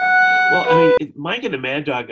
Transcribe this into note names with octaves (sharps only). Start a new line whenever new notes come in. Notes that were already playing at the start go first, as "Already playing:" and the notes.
Already playing: F#5
B4